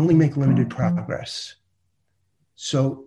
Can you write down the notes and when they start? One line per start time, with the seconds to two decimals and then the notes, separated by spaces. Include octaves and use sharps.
0.12 C#3
0.47 F3 A#3 C#4
0.82 F3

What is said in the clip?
only make limited progress. So